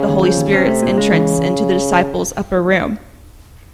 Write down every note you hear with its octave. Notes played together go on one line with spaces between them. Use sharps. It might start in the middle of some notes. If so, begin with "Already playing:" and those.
Already playing: C#3
D#2
F3
D#2
C3 C#4
A3
A#2
C#3 G#3
E3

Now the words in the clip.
the Holy Spirit's entrance into the disciples' upper room.